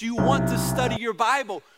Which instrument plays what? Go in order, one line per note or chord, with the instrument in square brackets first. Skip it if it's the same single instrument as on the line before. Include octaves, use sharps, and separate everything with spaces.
[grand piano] B1 C3 E4